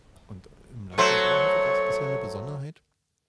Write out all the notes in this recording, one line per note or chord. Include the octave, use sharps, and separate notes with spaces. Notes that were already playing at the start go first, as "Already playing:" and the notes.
F#3 A3 C5 C#5